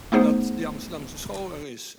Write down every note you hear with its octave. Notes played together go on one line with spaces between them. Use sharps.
A3 B3 D#4 G#4 C5 F#5